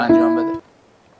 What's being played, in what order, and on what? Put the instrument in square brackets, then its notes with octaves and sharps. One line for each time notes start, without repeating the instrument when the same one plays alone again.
[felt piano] E4